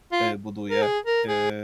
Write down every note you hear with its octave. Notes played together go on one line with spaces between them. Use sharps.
F4
A#4
G#4
A#4
G#4